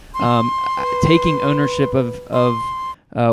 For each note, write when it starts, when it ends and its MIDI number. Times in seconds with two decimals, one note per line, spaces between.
0.14 1.90 84
0.79 2.31 71
2.33 2.91 84